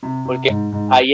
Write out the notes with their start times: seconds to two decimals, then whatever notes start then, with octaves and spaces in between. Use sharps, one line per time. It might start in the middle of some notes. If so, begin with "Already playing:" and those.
0.03 C3
0.26 C3
0.49 G#2
0.72 G#2